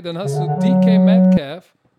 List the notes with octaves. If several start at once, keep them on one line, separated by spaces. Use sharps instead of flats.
C#3
D3
D3
F#3